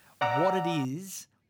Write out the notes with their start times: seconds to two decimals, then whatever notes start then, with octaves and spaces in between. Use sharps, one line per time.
0.21 D5 F#5 A#5 D6 E6